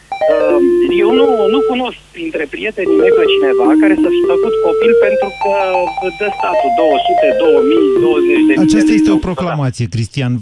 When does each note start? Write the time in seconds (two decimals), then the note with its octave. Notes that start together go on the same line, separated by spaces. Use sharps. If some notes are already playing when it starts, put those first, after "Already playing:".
0.12 G5
0.21 D#5
0.31 D5
0.40 C5
0.50 F4
0.90 F4
1.10 A4
1.17 A#4
1.25 A4
2.86 G4
2.99 A#4
3.12 A4
3.26 G4
3.65 D#4
3.98 D#4
4.04 F4
4.24 G4
4.43 A4
4.82 A#4
5.02 C5
5.22 G5
5.41 A5
5.60 G5
5.74 A5
5.87 G5
6.01 G5
6.33 G5
6.40 A5
6.53 D#5
6.59 F5
6.79 D#5
6.91 F5
7.05 F5
7.18 D#5
7.31 C5
7.45 A#4
7.57 A4
7.77 G4
7.96 F4
8.16 F4
8.36 D#4
8.56 D#4